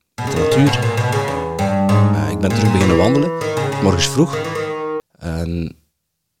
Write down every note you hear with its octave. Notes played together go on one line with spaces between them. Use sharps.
B2
C#3
D#3
C#3
B2
A#2
B2
C#3
E2
G2
G#2
A#2
A#2
E3
D#3
C#3
C#3
D#3
E3
D#3